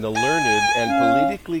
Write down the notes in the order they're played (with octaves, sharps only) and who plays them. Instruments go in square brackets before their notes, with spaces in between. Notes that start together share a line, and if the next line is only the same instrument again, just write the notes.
[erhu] G#5
[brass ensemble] C#4 F5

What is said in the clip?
the learned and politically